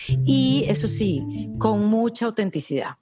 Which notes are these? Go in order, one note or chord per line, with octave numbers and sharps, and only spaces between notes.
C3
G3
D3
D3
A2
A2
D4
A3
A2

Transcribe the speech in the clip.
y eso sí, con mucha autenticidad.